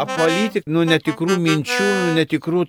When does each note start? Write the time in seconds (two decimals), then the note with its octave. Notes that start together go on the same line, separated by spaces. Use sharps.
0.07 C4
0.17 B3
0.27 C4
0.87 C4
1.07 A3
1.28 G3
1.47 G3
1.67 B3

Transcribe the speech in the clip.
apvalyti, nu, netikrų minčių, nu, netikrų